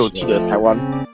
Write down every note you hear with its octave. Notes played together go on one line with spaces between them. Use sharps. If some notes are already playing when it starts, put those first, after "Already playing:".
F3 A3
C#3 C4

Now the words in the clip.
我记得台湾。